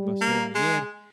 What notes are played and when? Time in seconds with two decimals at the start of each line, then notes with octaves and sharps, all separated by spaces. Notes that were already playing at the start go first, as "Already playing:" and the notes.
Already playing: G3
0.21 A#3
0.55 G#3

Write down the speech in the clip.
pasó ayer